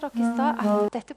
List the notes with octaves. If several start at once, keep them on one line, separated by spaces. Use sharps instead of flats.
A#3
G#3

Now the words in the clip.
dere i stad at dette